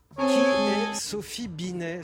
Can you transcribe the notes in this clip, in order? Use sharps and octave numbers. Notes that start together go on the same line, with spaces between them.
C4 G#4 A4 C#5 G#5
G#3